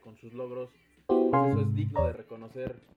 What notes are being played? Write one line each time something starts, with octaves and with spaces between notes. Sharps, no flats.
B3 E4 F#4 G4 C5
C3 C#4 G#4 F5 G#5 C6
G#2 C3
E2 C#5 D5 A#5